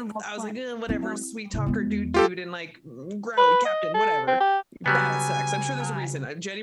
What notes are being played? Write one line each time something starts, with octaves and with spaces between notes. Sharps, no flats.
C4 E4
A2 C#3
E2 G#3
F4 G4 A4
B4
D#5
A4
C4
G4
C#3 F#3 G3 B3 G#5